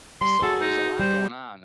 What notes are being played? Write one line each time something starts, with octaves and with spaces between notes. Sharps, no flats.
G3 C6
F#4 G#4 A4
D#4
G3 C5